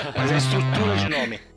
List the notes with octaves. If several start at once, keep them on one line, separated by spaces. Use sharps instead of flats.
C3
D3
C3
G2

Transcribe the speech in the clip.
mas a estrutura de nome,